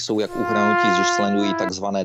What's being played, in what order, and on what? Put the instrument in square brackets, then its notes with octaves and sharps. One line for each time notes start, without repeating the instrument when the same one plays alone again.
[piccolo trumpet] F4
E4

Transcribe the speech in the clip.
jsou jak uhranutí, že sledují takzvané